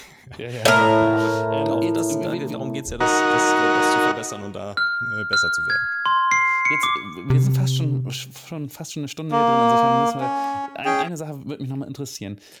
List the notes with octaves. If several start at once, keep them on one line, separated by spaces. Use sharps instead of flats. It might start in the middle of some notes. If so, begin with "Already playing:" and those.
A2 A#4
D#4 F#4 A#4
F6
F6
G#6
C6
C7
C#7
D6
C3
A#3
C#4
C#4 G#4 G5